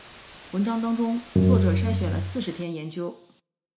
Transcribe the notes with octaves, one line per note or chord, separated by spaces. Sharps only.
F#2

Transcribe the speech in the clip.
文章当中，作者筛选了40篇研究。